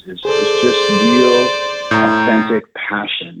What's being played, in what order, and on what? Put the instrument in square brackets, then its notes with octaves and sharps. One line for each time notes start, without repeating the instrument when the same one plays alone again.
[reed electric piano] G#4 A4 [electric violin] C5 D5
[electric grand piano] A2 [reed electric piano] A#5 G6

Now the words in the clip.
is, is just real authentic passion.